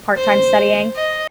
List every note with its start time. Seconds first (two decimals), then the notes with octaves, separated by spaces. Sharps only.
0.16 C5
0.96 D#5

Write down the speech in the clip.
part-time studying?